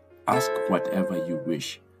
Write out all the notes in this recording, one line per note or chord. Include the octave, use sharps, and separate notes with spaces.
E4 A4 C5